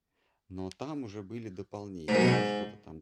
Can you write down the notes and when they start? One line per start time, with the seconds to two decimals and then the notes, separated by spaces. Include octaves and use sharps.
2.08 G#2
2.15 F#2
2.21 B2
2.28 G#2